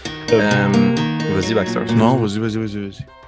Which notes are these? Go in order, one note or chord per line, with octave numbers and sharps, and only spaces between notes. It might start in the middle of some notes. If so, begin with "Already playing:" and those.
D#3
D#4
C3
A#3
D#3
D#4
F#3
A#2
A#2